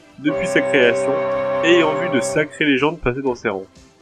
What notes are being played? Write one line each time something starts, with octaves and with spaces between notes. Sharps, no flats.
G2 C3 C#5